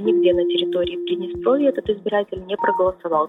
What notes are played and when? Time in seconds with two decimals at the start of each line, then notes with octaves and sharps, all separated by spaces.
0.05 F4
2.59 A#5